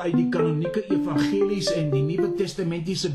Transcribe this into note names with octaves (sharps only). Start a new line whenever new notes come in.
B3
A4
C5
D4
D4
G4
D5
G4
F4